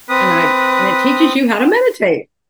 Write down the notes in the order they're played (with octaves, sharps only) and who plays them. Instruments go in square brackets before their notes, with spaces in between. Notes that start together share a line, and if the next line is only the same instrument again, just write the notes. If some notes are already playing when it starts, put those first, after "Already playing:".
[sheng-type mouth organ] C4 D#6 [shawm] B4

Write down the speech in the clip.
and I and it teaches you how to meditate.